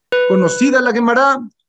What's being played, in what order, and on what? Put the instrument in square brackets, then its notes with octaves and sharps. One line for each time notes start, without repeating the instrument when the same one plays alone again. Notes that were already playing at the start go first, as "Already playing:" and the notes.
[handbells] B4